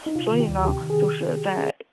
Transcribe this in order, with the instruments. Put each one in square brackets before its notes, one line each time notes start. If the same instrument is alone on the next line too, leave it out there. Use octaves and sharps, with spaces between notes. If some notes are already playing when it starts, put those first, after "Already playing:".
[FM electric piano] D#4
C3 F4
D#3
G4
D2
C3 G4
D#3
G#4